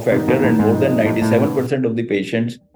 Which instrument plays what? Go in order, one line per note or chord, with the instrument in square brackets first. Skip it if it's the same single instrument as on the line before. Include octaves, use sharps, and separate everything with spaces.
[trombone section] G2 D#3 G3 B3 D#4 [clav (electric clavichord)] C3
[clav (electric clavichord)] B2
A2
G#2
[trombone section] F2 C3 F3 A#3 D#4
[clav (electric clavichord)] A2
A2
[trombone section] B3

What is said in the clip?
factor. And more than 97% of the patients